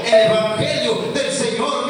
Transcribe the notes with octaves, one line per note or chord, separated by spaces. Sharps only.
E5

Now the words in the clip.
el Evangelio del Señor